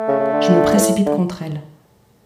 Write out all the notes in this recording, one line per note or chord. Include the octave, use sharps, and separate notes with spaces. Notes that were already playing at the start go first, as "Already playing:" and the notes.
Already playing: A3
C#3
C#3
D3
G2
A2
D3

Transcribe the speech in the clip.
Je me précipite contre elle.